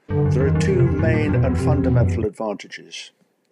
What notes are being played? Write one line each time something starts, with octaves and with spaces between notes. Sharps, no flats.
G2 D3
F#2
F2 D#3
F#2
C3
F2
F#2 A#2
G2
F2 B2
E2
F2 C3
E2
B2
F2
F#2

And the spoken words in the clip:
there are two main and fundamental advantages.